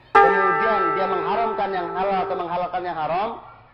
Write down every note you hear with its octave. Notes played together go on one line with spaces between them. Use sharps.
G4 A4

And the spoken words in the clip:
kemudian dia mengharamkan yang halal atau menghalalkan yang haram